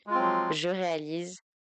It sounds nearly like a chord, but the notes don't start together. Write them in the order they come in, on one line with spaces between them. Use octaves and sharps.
G#3 F4 C4 F#3 F3